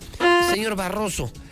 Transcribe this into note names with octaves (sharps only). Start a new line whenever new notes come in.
F4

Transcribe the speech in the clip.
Señor Barroso,